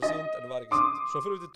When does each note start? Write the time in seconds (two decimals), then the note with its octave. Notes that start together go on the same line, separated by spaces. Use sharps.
0.02 D#5
0.71 C6 D6 D#6